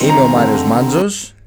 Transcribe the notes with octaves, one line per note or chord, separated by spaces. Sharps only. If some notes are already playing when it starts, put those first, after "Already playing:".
Already playing: D#3 G3 C4 C6
A#5
D3 A3 C4